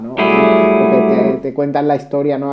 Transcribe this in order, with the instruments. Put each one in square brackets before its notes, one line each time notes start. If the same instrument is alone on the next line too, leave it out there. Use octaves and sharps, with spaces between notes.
[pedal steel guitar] F#3 G3 A3 E4 G#4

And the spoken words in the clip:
¿no? O no, porque te, te cuentan la historia, ¿no?